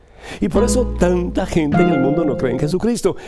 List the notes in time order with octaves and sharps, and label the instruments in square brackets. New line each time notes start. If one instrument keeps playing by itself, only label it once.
[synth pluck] A#1 G#3 B4
[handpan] D#3 F3 F5 [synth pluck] G#3